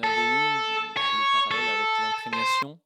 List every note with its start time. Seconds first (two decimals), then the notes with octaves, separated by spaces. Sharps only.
0.04 A4
0.97 C#5
1.51 A4
2.33 C5